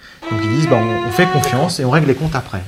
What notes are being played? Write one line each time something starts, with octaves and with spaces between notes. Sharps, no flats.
E4
F4
F#4